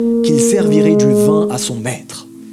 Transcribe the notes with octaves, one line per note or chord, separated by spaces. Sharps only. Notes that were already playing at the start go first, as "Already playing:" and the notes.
Already playing: A#3
G#3